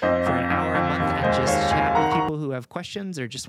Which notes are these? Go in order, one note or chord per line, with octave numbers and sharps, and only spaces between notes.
F2 C5 D#5
F2
F2
F2
D#2
G#3 C5 D#5
D#2 C#5 F5
D#2 F5 G#5
D#3 F#5 A#5
A#5 C#6